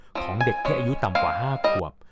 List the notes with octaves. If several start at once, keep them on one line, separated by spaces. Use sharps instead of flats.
F3 C4
G#5
G#3 C#4
G#3 C4 F5
G3 D#5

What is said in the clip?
ของเด็กที่อายุต่ำกว่า 5 ขวบ